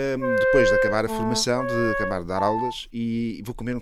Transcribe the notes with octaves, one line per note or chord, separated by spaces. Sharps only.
C5
A3
C#5
A5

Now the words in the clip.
hum, depois de acabar a formação, de acabar de dar aulas, e vou comer um